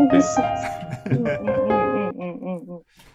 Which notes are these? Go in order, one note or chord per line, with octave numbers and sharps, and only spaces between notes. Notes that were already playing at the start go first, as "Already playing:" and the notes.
Already playing: F5
D#5
G5
F5
D5
C5
G#4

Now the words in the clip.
別荘うんうんうんうんうんうんうん。